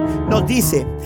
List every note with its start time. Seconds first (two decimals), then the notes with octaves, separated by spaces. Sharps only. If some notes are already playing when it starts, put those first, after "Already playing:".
Already playing: D#4
0.27 F1 F2 D3 F#3
0.62 D#3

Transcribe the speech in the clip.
nos dice,